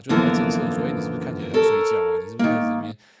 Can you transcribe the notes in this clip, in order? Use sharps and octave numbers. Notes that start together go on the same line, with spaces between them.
F#2 D3 E3 F3 A#3 B3
A4 A#4 C#5
D#3 A#3